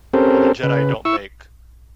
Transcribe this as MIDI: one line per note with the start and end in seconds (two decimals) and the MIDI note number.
0.14 0.52 60
0.14 0.52 61
0.14 0.52 67
0.14 0.52 69
0.14 0.52 70
0.14 0.52 72
0.63 0.93 49
0.63 0.93 71
1.05 1.16 64
1.05 1.16 85
1.05 1.16 88